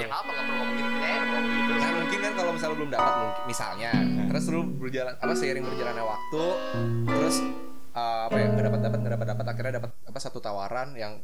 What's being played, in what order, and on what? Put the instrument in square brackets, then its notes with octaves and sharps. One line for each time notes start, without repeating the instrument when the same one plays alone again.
[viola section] A#3 C#4 B4
[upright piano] D5 F#5 A#5 B5 D#6
[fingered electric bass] D3 F#3 B3
[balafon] A#3 F#4 G4
[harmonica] G3 A3
B5
C4 D#4 C#5
[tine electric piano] A#2
[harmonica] B3 D4 A#4 [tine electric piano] C4 D6 [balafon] E4 A4 C#5
[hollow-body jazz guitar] A#2 E3 G#3 A3